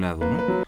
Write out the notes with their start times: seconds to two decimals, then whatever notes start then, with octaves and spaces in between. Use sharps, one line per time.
0.21 A#3 B4
0.39 B4
0.48 F#3